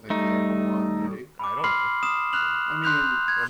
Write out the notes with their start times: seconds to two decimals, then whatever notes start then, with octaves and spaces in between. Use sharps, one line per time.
0.10 G3 A3 D#4
1.39 B5 D6
1.64 B5 C6 F6 C7 F#7
2.03 D#6 E7
2.33 F6 F#6 F7 F#7
2.84 C6 F#6 G6 F7
3.28 G#6